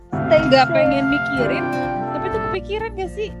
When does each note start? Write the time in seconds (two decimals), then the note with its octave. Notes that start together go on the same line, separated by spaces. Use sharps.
0.12 D2 C3 A3 F5
0.76 F5
1.39 C3 G3 D4 F4 D5 G5
2.02 A4